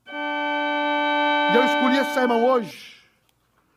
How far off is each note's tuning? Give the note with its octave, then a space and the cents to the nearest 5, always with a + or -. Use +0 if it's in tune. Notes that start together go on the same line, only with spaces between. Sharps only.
D4 +0 G5 -40